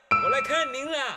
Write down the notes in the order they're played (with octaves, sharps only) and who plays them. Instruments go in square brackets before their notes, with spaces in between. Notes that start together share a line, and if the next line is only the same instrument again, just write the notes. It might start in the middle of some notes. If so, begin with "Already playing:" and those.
[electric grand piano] E6 D7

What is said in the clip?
我来看您了。